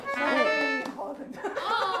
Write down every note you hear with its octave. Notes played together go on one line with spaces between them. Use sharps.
C#5
B3
C#4
D5
A4